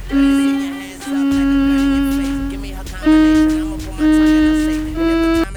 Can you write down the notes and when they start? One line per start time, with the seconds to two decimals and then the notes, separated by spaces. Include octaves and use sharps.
0.12 C#4
1.09 C#4
3.03 D#4
4.00 D#4
4.97 E4